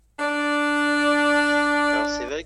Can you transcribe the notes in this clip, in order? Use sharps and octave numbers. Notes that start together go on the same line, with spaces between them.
D4 D5